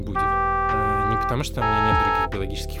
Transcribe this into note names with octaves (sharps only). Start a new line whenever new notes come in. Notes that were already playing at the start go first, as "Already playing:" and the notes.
G4
A4 G#5 A#5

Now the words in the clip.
будет. А, не потому, что у меня нет других биологических